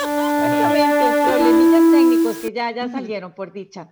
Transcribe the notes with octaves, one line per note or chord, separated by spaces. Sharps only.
D4
E4